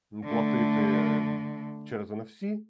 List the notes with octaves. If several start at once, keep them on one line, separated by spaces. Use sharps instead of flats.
D3 A3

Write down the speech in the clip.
платити через NFC.